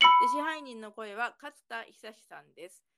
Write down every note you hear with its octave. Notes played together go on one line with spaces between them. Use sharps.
B5 E6 C#7 F#7